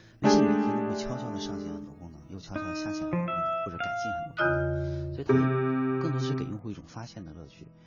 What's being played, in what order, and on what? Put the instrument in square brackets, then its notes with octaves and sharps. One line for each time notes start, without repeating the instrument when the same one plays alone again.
[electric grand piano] G#3 A3 D4 G4 G#4 G#5
[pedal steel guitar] D#4
F3
E5
F5
[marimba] E2 C#3 F4 D#5 D#6 F#6
[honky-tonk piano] C3